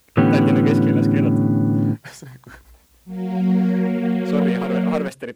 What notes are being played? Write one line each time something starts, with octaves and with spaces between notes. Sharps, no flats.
A2 D3 E3 B3 C#4 G4
F#3 A#3